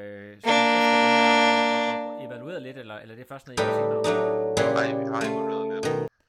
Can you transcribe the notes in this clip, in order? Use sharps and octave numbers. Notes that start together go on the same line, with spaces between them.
A#3 D4
A2 G3 D#4 A4 B4 G5
F#3 A3 D4 D#4
A#2 C#3 G3 E4 F#5 C6
A3 F4
B2 D#3